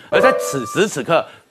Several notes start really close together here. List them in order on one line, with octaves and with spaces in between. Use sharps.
D5 B4 C#5 E5 D6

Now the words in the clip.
而在此时此刻，